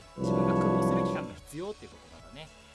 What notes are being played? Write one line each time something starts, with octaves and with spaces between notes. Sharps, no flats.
C2 F3 F#3 D4 B4 C#5